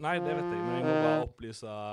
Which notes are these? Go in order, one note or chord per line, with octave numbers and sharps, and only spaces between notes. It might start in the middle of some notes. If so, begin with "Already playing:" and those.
F3
D#3